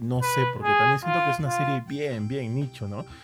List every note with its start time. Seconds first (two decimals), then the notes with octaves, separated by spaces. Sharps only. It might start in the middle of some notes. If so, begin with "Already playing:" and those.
0.22 B4
0.63 G#4
1.05 F4
1.46 F4